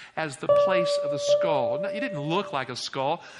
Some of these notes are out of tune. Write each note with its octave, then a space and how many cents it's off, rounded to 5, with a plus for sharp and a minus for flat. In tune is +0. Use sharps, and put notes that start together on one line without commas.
D5 -35
D5 -5